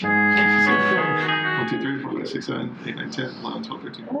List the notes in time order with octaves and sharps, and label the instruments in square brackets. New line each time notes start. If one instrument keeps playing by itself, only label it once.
[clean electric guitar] G#2 [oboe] G#4
[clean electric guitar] G#2
[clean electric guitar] B3 [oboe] C#5
[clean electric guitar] D#3 [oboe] G#4
[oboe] F#4
[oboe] D#4 [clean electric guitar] G#4
[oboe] F#4